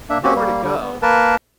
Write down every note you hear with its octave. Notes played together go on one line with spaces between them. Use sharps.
A#3 D4 E5
A#3 C4 C#4 F#4 G4
G3 A#3
D3 G3
B3
A#3 A#4 B4 A5